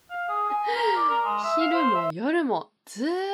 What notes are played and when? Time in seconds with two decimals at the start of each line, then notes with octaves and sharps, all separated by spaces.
0.10 F5
0.28 G#4
0.50 G#5
0.74 A#4
0.96 D5
1.09 A#4
1.24 G#3
1.44 E5
1.60 F5
1.74 C5
1.95 E5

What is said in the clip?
昼も夜もずー